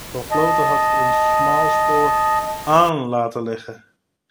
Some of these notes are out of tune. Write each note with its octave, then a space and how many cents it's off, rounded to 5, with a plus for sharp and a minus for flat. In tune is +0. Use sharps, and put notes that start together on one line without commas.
D#5 +0 A5 -10